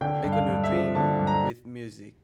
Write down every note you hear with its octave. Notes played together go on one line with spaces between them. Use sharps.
D3 G5
G2
F5
G2
E5
F3
D3 A5
G2
A#5